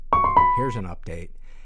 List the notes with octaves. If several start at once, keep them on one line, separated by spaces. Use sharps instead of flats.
C#6
C6
B5